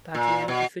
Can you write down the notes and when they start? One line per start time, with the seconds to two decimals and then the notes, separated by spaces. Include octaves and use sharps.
0.15 A#2
0.48 B2